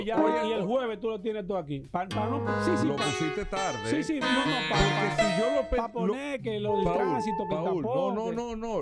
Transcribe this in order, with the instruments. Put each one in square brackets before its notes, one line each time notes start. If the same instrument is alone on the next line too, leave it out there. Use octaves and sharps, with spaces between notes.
[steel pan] D#4
[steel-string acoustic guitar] G#2 [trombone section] A#3
[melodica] G#3 G#4 B4
[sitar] F#4 G#4
A4
B3 C4 D#4
D#3
D3 F4 A#4
D#4 E5
[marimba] G#4 A4 [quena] A5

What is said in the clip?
ya, Hoy- y el jueves tú lo tienes todo aquí. Pa- pa no, sí, sí, lo pa- pusiste tarde. Sí, ¿eh? sí, no, no, para Porque si yo lo pedí. pa poner que lo del tránsito, que el Paul, tapón, No, no, no, no.